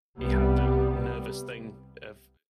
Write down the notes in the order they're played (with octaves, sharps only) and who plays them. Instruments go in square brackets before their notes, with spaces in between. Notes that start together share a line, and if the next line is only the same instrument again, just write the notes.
[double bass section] C2 C3 G3 B3